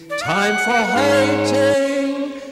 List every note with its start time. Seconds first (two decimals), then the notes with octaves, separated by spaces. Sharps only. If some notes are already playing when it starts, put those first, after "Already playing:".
0.10 D5
0.21 F5
0.27 F#5
0.95 G#2 F5
1.10 F5
1.21 F#5
1.46 G#5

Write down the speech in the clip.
time for hating,